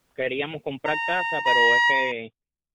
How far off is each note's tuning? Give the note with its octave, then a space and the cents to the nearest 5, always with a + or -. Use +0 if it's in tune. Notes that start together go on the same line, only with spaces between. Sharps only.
A#5 -20
A#5 +40